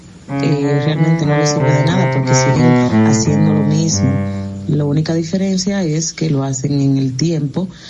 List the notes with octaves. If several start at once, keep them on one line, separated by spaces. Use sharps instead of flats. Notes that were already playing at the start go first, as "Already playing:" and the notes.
C#3
D3
E3
D3
C3
C3
C3
B2
A2
G#2
G2